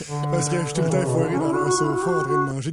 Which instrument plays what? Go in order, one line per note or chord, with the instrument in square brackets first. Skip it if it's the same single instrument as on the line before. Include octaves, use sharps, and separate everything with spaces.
[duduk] D3
E3
C#3
B2
C#3
D3
C#4
E4
F#4
F#4
F#4
E4
F#4
G4
F#4
F#4